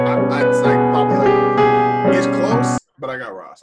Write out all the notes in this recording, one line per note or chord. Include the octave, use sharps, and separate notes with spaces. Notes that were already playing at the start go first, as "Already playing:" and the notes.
Already playing: B2 B4 C#5
G3 C#4 C#5
B4
B2 G#4
G#4
G3 C#4
G#4
G4
B2 G#4
G3 C#4
B2